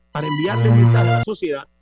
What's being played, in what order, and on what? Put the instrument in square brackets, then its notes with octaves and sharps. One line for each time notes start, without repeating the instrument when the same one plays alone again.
[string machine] B5
A#2
F5